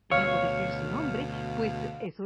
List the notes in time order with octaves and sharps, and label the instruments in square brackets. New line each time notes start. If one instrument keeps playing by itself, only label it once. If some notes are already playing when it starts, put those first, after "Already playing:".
[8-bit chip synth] D2 B2 [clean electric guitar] C#5 [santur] F5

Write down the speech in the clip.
debo decir su nombre, pues eso